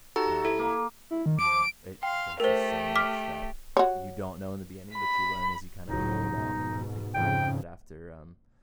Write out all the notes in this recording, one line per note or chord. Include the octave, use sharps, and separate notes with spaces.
D#4 F#4 G4 A4 A#5
E4 A4
A#3
E4
D#3
F3 D6 D7
F5 G5 C6
A3 G4 A#4 C5
D6 F6 B6
F#4 C#5
B5
C#2 A2 F#3 D#4
G#2 B2
F2 G#2 C#3 G5